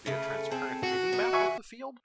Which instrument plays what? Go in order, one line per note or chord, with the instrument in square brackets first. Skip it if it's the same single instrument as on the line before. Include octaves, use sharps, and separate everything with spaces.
[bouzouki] C#3 A3 B4
C4 G#4 A4
[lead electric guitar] F#4
[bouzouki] B3 D#4
[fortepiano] E5 G#5 C#6